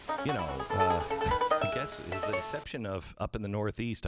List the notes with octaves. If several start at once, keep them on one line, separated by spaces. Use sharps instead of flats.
C#3 D#4
C#4
F#3 F#4
E4
E3 F#4
G#4
E3 A4
A4
E3 G#4
G#4
C#3 A4
A4
D#3 B4
B4
D#3 D#5
E5
G#3
G#3
A3 E5
D#5
A3 C#5